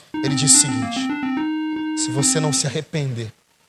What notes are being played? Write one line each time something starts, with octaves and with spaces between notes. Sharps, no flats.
D#4
C4
C4
D4
C4
A#3
C4
D4
C4
D#4
D#4
C4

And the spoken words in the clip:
ele disse o seguinte: Se você não se arrepender,